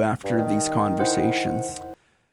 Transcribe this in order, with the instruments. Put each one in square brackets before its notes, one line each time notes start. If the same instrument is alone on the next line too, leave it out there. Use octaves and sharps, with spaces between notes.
[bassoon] G2
D#3
[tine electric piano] E4 C5 F#5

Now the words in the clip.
after these conversations?